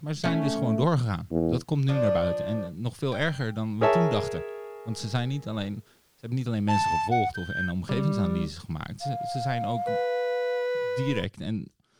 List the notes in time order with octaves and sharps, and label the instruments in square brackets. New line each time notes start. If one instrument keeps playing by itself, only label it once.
[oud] A3 C#4
[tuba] E2
[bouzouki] F3 D4
G5
[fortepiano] G#4 A#4 C#5 E5 A5
[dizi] A5
F#5
G6
[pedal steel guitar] G3
[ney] F5
[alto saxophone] B4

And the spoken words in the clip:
Maar ze zijn dus gewoon doorgegaan. Dat komt nu naar buiten. En nog veel erger dan we toen dachten. Want ze zijn niet alleen, ze hebben niet alleen mensen gevolgd of, en omgevingsanalyses gemaakt. Ze, ze zijn ook direct en